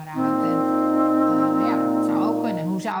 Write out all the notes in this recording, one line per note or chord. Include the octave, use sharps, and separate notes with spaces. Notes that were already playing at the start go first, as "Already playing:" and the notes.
A#2 C4 D#4